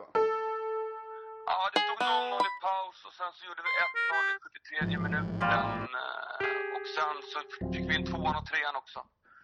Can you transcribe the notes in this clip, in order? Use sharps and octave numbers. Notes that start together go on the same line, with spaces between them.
A4
G#4
B3
B5
C6
A#4
G4
A1 G#2 F3
A#2 G3 F4
G4 G#4
D1 F3 F#3 C4